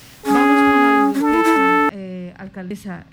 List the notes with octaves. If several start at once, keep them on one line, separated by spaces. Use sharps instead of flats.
C#4 G#4
C#4
D4 A4
E4
E4
C#4
D4